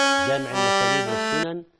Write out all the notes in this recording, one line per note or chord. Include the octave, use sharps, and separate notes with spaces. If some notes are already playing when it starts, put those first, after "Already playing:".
Already playing: C#4
G3
A3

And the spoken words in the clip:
جامع المسانيد والسنن